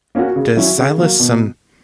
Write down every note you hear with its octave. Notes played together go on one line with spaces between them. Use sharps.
A#3 C#4 F#4
C#3
F#3 C#4 E4
C#3
F#3 A#3
B2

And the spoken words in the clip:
Does Silas, um,